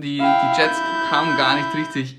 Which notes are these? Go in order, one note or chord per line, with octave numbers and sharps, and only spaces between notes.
E4 F5 G5
G6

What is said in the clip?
die, die Jets kamen gar nicht richtig